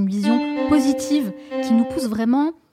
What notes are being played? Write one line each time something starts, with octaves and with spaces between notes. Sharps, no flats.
D4
C4
C4